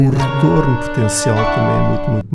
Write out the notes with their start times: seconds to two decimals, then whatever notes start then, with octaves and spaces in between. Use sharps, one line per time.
0.19 D4 A#4 C#5
1.36 E4 F#5 C#6